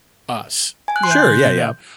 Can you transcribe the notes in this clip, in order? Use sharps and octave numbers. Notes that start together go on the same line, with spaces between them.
G#5
F#6
C6
G6